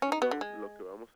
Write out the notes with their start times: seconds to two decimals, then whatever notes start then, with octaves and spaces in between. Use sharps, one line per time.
0.02 C#4
0.12 D#4
0.22 B3
0.31 D3
0.41 G#3